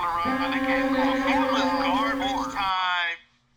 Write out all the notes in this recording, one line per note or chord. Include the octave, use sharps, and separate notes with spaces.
C4 C#4